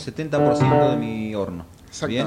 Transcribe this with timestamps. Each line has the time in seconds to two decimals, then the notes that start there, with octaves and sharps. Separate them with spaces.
0.38 D3
0.60 C3
0.71 D3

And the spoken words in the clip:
70% de mi horno. ¿bien?